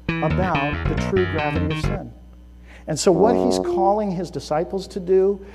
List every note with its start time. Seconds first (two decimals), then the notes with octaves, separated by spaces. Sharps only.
0.09 E3
0.30 D#2
0.42 G2
0.54 D3
0.73 E2
0.85 F#1
0.97 B1
1.16 F#2
1.38 D3
1.55 F2
1.70 D#3
1.83 F#1
3.14 F#2
3.64 F4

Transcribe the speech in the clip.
about the true gravity of sin. And so, what he's calling his disciples to do